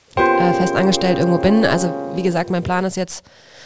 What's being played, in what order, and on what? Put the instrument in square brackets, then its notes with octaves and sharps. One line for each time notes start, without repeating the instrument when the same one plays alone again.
[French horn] C#3 [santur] A#3 B3 G4 [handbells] F4 G5 [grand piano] C5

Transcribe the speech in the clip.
äh, fest angestellt irgendwo bin. Also wie gesagt, mein Plan ist jetzt,